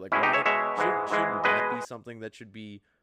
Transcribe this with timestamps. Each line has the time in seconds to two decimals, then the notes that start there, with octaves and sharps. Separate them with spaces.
0.12 B2 G#3 C#4 E4
0.23 D#4 G4
0.33 C#5 E5
0.46 B2 G#3 C#5 E5
0.78 G#2 E3 G#3
1.11 G#2 E3 G#3
1.44 B2 G#3 B4 D#5